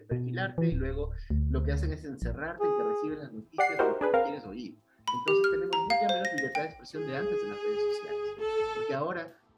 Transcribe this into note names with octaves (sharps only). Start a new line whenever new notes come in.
B2
E3
D1
D2
A#1
G#4
G4 D5 F#5 C7
D#4 E4 F#4 G4 A#4 C5
D4 G#4 B4
C4 A#4 F5
B5
G4
F6
A#5
F5
C5
A#6
A#6
G5
G#4
A4